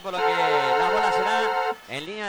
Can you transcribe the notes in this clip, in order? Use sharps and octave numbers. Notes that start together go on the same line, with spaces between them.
A4 C5 F#5 A#5 F6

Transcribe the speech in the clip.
por lo que la bola será en línea